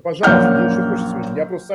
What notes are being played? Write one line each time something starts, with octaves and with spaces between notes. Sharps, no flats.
A#1 F#2 A#3 F#5 F6 G6